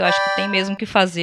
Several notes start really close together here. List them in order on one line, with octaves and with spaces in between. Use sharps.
D5 G5 B5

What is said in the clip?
Eu acho que tem mesmo que fazer.